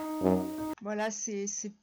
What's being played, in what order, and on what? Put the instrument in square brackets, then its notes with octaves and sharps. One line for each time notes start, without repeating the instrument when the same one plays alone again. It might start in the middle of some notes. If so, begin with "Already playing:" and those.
Already playing: [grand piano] D#4
[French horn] F#2
[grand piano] D#4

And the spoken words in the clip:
voilà, c'est